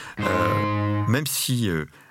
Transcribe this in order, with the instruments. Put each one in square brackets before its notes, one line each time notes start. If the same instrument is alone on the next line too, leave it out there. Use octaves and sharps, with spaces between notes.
[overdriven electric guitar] G#2 C5